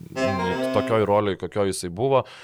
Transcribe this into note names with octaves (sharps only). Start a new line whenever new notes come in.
C3
C4
A#3
C3